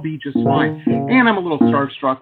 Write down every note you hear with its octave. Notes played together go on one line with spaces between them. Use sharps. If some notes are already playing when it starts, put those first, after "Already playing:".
A#2
C#3
D#3
A#2
C#3
A#2